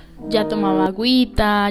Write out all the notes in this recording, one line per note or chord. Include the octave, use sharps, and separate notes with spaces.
D#3 A#3 D#4 A#4